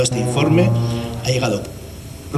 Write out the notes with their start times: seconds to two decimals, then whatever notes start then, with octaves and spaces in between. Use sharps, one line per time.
0.11 B2
0.32 A#2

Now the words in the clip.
a este informe, ha llegado